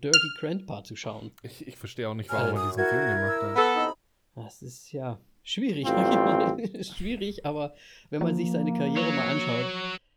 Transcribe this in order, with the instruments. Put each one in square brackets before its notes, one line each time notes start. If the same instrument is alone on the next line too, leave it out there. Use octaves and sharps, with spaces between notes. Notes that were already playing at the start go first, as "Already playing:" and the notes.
[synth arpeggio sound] F6
[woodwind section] F#2 [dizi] G#5 [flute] F6
[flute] D#6
[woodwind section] E4 A#4 [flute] F#4 [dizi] G#6
[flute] E6
[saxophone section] B3 A4 [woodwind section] B4 [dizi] B5
[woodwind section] A2 C3 D#4
[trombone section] A1 C4 F4
[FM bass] F3 [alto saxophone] A#3
[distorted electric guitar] F#3 [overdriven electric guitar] C#5